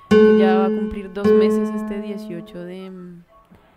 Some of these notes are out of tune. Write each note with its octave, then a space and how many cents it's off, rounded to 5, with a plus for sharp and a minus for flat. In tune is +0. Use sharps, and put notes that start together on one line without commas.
A3 -40
A3 -45